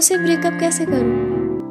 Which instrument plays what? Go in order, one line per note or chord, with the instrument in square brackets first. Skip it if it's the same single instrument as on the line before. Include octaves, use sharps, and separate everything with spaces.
[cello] F3 [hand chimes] G#6
[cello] D2 A#2 [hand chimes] F#4